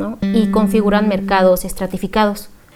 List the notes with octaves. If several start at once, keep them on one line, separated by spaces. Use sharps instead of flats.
G3